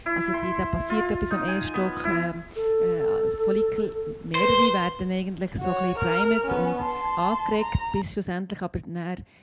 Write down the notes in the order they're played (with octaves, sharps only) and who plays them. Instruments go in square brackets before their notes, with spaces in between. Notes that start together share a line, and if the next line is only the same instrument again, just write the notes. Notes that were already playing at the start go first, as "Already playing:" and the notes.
[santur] E4
C6
F4
D#4
G#5
B3
E4
[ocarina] A4
[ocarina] B4 [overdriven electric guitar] C5
[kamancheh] F#4 C#5
A#4 F6
B3 C#4
A5 C6
A#5